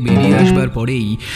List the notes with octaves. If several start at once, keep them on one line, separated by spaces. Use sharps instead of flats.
F#2
C#3
G2
A2
F#3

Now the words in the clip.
বেরিয়ে আসবার পরেই